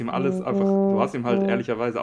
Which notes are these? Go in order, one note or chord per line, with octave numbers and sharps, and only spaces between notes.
F#3
G3
G3